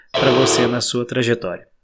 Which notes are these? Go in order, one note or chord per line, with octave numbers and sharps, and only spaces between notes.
E4 F#4 A4 A#4 C5 E5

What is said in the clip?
para você na sua trajetória,